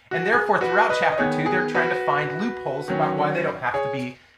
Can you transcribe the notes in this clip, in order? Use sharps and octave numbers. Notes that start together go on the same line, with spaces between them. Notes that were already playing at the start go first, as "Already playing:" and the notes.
F#4
G#4
F#4 B4
B4 D#5
D#5
D#3 B3 G#4 C#5
G#4
F#4 B4
D#3 F#3 C#4
G#4 C#5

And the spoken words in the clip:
And therefore, throughout chapter 2, they're trying to find loopholes about why they don't have to be